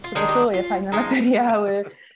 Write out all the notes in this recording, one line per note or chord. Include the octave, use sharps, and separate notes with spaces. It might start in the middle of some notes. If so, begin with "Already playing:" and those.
F4
D#3 G#3 D4 D#4 G4
D#4 G4
F4
F3 G#3 D#4